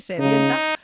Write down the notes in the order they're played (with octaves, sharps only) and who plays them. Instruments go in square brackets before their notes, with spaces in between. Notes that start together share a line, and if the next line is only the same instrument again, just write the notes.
[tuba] C#3 [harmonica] D#4